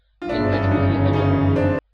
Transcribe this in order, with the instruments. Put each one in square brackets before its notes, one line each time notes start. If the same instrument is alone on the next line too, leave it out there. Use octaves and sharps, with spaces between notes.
[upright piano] F4
[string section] G1 F#2 C#3 E3 [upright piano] D4 E4
[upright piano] C4
C#4
D4
C#4 D#4
C#4 D#4
C4 D4